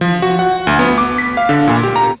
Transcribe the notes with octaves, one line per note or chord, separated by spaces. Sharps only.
F3
F#4
F#5
D2
B3
D6
B6
F5
D3
A#2
G4
A#5